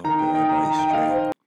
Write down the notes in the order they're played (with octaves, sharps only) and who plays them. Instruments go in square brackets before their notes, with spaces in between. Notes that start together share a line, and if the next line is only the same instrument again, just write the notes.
[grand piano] D#3 A#5
G5
D#4 G5
A#5
D#3 A#5
G5
D#5
D#3 F5
C5